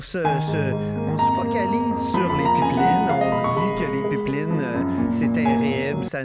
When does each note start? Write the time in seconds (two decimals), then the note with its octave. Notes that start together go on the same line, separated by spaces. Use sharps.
0.24 D#3 G#5
0.47 G#2
0.72 G#2
0.96 A#3
1.19 F2 A#5
1.43 A#3
1.67 A#3
1.91 F2
2.14 F3 B5
2.30 B5
2.37 A#3
2.45 A#5
2.61 C#3 G#5
2.77 F#5
2.85 F3
3.09 G#3 F5
3.21 D#5
3.32 B2 B5
3.44 C#6
3.56 G#3 B5
3.80 G#3
4.04 G#3
4.28 G#3
4.51 F3
4.74 F#2
4.98 A#2
5.23 A#2
5.45 A#3 G#5
5.70 A#2
5.93 F#3